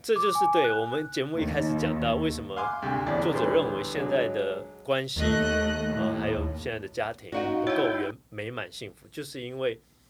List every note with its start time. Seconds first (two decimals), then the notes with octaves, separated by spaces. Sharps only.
0.16 D6
0.35 G#5
0.64 F#6
1.36 D#2
2.57 F5 F#5 G#5 C6 D6
2.82 D2 C3
3.06 A1 E2 A2 G#4 D5
3.33 D2 A2 G3 B3 C6
3.94 D3 F#3 G#3
5.16 D#2 A3 D#5 F#6
5.92 A2
7.32 D#4 F#4 D5 F5 F#5
7.67 E4 C#5 F#5 G5